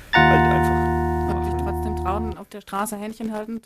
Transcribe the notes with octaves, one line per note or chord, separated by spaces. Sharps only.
D#2 F4 F#5 A#5 A6